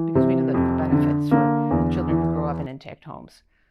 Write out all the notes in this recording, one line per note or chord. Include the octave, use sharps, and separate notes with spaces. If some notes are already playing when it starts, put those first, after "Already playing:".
Already playing: E3
C3
F2
D3
D3 A#3
E2
E3